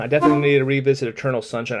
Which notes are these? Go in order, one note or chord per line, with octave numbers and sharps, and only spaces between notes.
D4 F4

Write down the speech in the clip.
I definitely need to revisit Eternal Sunshine.